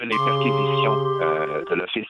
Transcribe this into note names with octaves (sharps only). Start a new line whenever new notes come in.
C#3 C6 D6
G4